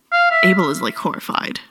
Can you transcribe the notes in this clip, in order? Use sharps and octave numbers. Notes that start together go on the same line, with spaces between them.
F5
E5